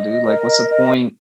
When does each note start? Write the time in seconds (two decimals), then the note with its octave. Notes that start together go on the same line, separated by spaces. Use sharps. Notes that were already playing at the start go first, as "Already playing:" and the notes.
Already playing: D#5
0.23 A#4
0.70 D#5